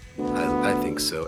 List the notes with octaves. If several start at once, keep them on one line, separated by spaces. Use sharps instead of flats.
D2 B3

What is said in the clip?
I, I think so.